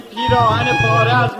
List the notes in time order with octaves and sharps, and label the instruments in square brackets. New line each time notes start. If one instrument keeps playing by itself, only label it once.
[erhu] A#5
[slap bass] G2 A#2
G2 A#2
G#2 C3
[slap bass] C#3 [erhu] G#5
[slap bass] C3
A#2 C#3